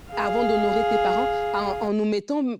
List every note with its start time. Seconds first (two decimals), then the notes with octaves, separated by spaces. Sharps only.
0.12 G#4 F5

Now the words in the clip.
avant d'honorer tes parents, en, en nous mettant